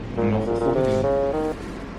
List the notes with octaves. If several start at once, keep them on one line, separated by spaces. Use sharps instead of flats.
A#2
A2
A#2
A#2
C3
C#3
D#3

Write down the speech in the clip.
اینا خوب خوبه دیگه.